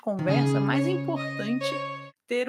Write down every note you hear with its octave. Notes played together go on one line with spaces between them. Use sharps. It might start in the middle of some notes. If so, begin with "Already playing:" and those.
D#3
C#3 G#4
C#5
D#5
C#5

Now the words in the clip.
conversa, mais é importante ter